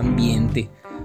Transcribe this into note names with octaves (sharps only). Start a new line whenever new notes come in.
G1 G2 D3